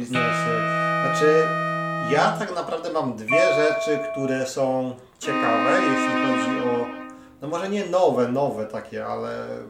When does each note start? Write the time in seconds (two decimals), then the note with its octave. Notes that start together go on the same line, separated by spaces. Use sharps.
0.15 E3 E4 D#5
3.28 E5 C#6 D7
5.25 C4 D#4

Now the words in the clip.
Biznesy. Znaczy, ja tak naprawdę mam dwie rzeczy, które są ciekawe, jeśli chodzi o. No może nie nowe, nowe takie, ale